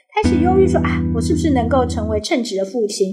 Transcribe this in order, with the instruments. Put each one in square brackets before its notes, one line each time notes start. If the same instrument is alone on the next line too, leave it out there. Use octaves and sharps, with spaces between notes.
[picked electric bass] E2 G2 E3 B3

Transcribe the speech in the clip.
开始忧郁说啊，我是不是能够成为称职的父亲？